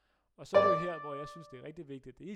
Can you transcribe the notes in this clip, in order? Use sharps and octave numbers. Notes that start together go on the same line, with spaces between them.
D5